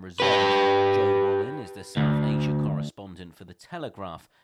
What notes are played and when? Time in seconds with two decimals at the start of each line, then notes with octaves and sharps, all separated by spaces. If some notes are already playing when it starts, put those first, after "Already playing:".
0.20 G4 B4
1.97 D2